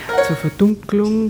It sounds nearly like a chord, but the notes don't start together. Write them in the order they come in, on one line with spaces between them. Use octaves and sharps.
A#4 F#5 C#5